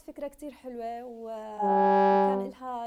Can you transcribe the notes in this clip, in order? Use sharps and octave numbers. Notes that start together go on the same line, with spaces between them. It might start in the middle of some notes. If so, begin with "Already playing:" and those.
G3 G#5